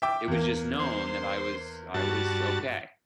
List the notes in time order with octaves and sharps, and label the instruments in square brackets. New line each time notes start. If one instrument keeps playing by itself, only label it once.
[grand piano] E5 G5 D6
E2 A#3
[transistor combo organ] C5
G2 F#4 A5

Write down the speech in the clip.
it was just known that I was I was okay.